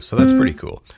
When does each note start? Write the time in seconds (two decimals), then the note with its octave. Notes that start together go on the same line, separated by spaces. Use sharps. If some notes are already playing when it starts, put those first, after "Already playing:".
0.18 C4